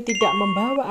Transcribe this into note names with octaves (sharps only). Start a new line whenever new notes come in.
C7
F7
C#6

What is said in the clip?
tidak membawa